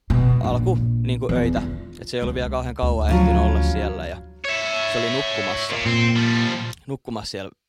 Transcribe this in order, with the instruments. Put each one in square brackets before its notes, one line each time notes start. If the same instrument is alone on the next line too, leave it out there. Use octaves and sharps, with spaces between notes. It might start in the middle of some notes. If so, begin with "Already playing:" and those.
[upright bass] B2
A#1
E2
F4
C#2
[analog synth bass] D2
[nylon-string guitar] C#3 F3 F#3
[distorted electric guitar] C#5 E5
A#2
[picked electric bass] A#2 [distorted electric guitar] C4
[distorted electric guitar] F3 G3